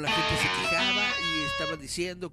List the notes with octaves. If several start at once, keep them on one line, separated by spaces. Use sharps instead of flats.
A3 D#5
F#2
E5
B3
C#5